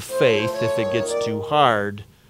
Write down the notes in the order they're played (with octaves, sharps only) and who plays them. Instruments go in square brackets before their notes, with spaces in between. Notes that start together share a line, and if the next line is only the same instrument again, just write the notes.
[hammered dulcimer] A2 [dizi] C5
[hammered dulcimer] F3 A3 [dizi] C#5
[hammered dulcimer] A2 [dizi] C5
[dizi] C#5
[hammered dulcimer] F3 A3
D#3
F#3 A#3 D#4
[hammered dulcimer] D#3 [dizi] D5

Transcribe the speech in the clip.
faith if it gets too hard